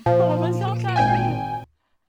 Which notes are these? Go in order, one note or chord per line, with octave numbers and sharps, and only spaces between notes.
A#2 F3
G#1 G5 G#5